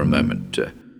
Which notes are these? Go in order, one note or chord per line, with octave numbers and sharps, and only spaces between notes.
F#2 C#3 F#3 A#3